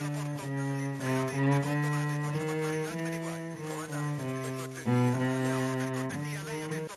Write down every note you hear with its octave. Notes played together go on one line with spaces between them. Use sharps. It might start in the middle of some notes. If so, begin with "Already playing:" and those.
Already playing: D3
C#3
C3
C#3
D3
D#3
E3
D#3
D3
C3
B2
C3
D3
D#3